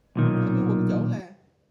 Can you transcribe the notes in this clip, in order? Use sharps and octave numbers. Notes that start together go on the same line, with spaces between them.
B1 A#2 D#3